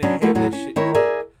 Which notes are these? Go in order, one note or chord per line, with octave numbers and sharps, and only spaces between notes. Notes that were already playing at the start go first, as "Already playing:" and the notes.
F#3 B3 C#4 D4
F3 A3 A#3 E4 F#4
E2 A2 F#3 B3
C#4
D#3 E4 A#4 C#5
G#4 A#4 D5 E5